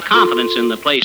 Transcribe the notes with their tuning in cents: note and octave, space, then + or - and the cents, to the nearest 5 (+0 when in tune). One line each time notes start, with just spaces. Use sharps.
F4 +30 A4 +15 C6 +0